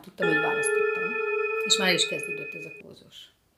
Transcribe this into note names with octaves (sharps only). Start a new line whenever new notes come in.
G#4 A4 F6 A6 D#7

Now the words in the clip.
tudtam, hogy választottam. És már is kezdődött ez a kózos.